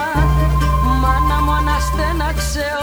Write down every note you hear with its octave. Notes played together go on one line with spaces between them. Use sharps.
B1 D3 C6